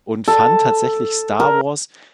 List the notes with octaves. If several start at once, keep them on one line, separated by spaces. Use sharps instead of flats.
A4
A#4